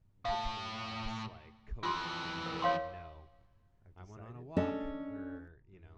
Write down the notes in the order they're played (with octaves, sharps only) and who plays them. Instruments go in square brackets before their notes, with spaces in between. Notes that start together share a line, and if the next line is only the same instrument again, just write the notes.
[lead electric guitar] A2 [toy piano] F5 A5
[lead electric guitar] F2 E3 [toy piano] F4 C6
[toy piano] A#4
C#5 F5 C6
[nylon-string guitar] C#4 D4 A4 D#5